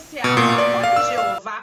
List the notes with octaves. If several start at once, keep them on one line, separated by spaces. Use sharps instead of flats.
B2
A#2
D5
F5
E6
F5